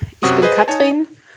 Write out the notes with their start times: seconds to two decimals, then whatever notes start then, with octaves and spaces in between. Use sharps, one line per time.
0.23 F#2 C3 F#3 F#5 C#6 D#6
0.42 G#4 B4 C5 D#5
0.68 D#4 C#5 G#5 A5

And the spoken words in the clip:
ich bin Katrin